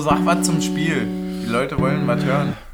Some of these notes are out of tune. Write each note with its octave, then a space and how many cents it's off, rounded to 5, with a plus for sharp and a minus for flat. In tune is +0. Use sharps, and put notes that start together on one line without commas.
F#3 +0 D4 +0
D3 -10 F#3 +0